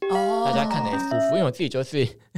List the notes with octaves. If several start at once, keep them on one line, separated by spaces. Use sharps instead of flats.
G4
F5
A3
A#5
C#4
E5